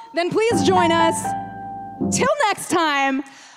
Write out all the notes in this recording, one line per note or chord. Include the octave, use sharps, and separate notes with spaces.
A1 G2 F3 G5
A#5
A5
G5
G2 F3 C4